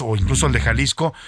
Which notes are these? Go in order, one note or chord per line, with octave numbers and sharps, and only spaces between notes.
C#2 F#2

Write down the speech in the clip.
o incluso el de Jalisco,